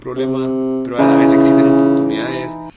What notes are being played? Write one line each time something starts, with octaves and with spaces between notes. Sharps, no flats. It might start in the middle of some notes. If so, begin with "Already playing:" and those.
C3
C#3 E3 D#4